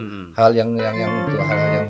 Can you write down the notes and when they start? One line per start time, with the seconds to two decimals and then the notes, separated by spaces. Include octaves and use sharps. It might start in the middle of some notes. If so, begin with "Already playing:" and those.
0.79 C4 B4
0.93 F3 C6 A6
1.07 C#4
1.27 D3 D5
1.39 D3 E3 C6
1.52 D#3 A3 F#4 D#5 F#5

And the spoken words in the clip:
hmm. hal yang yang yang untuk hal-hal yang